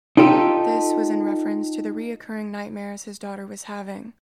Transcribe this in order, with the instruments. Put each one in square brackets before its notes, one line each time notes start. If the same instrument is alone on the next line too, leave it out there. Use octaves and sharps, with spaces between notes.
[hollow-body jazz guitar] D#4 F4 G4 A4